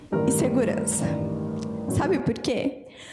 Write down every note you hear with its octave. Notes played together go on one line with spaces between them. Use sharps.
A1 G2 D#3 G3 A#4
A1 G2 D#3 G3
A1 A2 F#3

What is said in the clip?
e segurança. Sabe por quê?